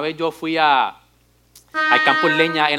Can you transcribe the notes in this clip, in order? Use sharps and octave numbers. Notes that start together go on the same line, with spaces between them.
D#4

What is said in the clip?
vez yo fui a, al campo en leña en